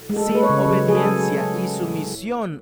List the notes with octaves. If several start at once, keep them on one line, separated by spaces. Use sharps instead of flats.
G#3
A4
G#3
B4
C#5
C#3
F#3
F#3 G#4
A4
F#3